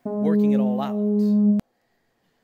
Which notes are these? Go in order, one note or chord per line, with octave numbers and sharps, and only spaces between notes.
G#3